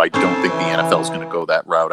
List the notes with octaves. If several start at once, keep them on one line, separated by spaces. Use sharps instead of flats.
C#3 C4 C#4 D#4 A4 C5
E3 B4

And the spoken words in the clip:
I don't think the NFL is going to go that route.